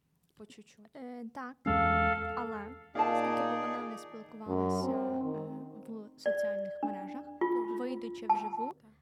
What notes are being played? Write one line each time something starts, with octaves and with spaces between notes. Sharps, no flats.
E2 G#3 C#4 A4 F5
A#2 D#4 G#4 D5 F5 A5
F#2
C4
D#3
D5
D4
F4
A5